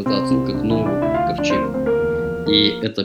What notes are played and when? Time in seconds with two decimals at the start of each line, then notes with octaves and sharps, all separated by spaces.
0.06 C3 C4
0.30 C2
0.54 C2 D4
0.70 E3 E4
0.78 C2
0.86 D4 D5
1.02 D2 E4 E5
1.14 F4 F5
1.26 F3
1.38 D4 D5
1.50 D2 C4 C5
1.62 A#3 A#4
1.74 D2 C4 C5
1.86 A#3 A#4
1.98 E2
2.22 F3
2.46 F3 A#3 A#4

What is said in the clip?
это отсылка к Ноеву ковчегу. И это